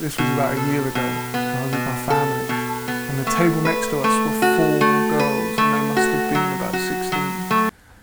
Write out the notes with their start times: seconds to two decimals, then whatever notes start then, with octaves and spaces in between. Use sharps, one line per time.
0.18 B2
0.57 A4
0.95 B2
1.34 B3
1.73 B2
2.10 A4
2.49 B2
2.88 B3
3.27 A3
3.65 B4
4.04 A3
4.42 F#4
4.81 A3
5.19 B4
5.58 A3
5.97 F#4
6.35 F#3
6.73 F#4
7.12 F#3
7.51 A3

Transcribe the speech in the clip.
This was about a year ago, and I was with my family, and the table next to us were four girls, and they must have been about 16.